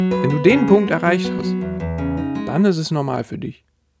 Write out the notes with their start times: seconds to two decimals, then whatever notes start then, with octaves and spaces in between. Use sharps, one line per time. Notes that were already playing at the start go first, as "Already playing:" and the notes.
Already playing: F#3
0.11 B4
0.30 B3
0.50 C#3
0.68 G#3
0.87 B3
1.06 F#3
1.24 B3
1.42 F#3
1.61 E2
1.80 E2
1.98 C#3
2.17 D#4
2.35 G#3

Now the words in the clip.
Wenn du den Punkt erreicht hast, dann ist es normal für dich.